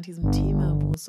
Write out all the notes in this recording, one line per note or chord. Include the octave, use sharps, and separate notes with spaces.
G1
G1